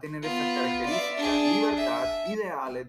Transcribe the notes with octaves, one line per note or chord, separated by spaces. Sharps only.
B3 F4
D5 E5
D4 G#4
E5